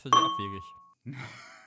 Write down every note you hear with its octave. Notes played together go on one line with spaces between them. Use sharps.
C#6